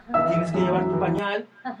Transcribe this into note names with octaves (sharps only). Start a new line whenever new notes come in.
E3 E5 E6
E3
F#2
F#2
E3